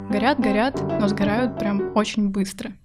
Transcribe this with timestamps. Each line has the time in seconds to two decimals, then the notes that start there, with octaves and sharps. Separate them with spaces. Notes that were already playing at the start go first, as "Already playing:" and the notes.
Already playing: G2 G3
0.10 C4
0.42 C4
0.74 F#2 D3 G3
0.89 E4
1.05 F#4
1.21 D4
1.37 C4
1.57 E4
1.79 F#4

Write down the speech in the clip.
Горят, горят, но сгорают прям очень быстро.